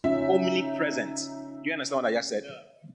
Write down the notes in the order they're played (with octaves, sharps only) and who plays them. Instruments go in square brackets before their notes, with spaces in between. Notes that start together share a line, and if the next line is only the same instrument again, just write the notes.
[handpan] C#4 F4 [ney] D#4 [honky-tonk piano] E5